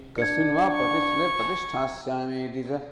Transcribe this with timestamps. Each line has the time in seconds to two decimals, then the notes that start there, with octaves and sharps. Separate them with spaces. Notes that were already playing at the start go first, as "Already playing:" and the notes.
0.18 D4 G#6 C#7
0.72 C#6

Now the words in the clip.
कस्मिन वा प्रतिष्ठित प्रतिष्ठास्यामि it is